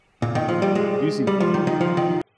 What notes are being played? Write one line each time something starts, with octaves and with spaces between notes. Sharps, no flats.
A#2
D#3
F3
G3
G#3
G3
F3
D#3
D#3
F3
D#3